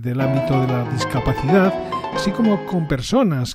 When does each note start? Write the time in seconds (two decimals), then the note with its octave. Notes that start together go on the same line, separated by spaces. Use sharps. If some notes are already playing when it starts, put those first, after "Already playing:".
0.20 E2 D#3 G#3 C#4 E4 E5
0.36 E4 E5
0.52 F#4 F#5
0.69 G#4 G#5
0.85 G#2 D#3
1.00 C5 C6
1.16 A4 A5
1.27 A4 A5
1.38 A4 A5
1.48 E2 C3 F#3 F#4 F#5
1.64 E4 E5
1.92 C6
2.04 A5
2.12 D#3 G#3 C4 C5 C6
2.44 G#4 G#5